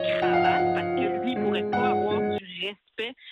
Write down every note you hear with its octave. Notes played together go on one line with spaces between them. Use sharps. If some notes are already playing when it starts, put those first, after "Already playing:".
Already playing: F3 C#5 D#5
F3 F#5
F5
F#5
F3
C4
G#3
G#3 F#5
G#3